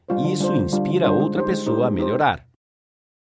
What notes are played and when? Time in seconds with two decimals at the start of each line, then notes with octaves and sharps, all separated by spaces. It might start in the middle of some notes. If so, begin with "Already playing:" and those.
0.09 G3 D4 F4 C5
0.24 D3
0.40 G3 D4 F4 C5
0.56 D3
0.72 G3 D4 F4 C5
0.88 D3
1.04 G3 D4 F4 C5
1.20 G#3
1.36 D#4 G4 C5
1.51 G#3
1.67 D#4 G4 C5
1.83 G#3
1.99 D#4 G4 C5